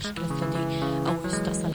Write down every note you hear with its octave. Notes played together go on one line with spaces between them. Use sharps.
G#3
E3
C#3
E3
E3
C#3
E3
F#3
G#3